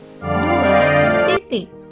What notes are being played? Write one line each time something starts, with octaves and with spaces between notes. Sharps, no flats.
F2 D3 G3 D5 F5
D#5 G5
A2 F3 A3 D5 F5